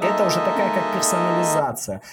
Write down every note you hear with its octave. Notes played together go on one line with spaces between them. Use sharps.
G#3 A#3 D#4 A4 D#5 E5